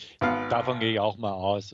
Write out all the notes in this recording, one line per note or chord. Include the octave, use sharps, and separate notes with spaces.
G#1 B3 F5